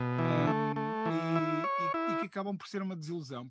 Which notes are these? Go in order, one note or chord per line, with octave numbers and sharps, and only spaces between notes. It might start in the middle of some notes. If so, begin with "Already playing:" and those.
Already playing: B2
E3
A3
A3
E3
E4
C#5
E4